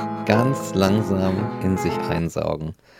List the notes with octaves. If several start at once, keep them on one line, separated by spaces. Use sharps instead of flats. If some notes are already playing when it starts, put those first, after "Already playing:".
Already playing: A2 E3 G#3 G#5
B4
A2 E3 G#3 C5
C3 F3 G#3
B2 G#3
G#4
C3 F3 G#3 A4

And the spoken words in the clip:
ganz langsam in sich einsaugen,